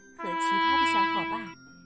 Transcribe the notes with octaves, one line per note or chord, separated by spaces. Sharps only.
E4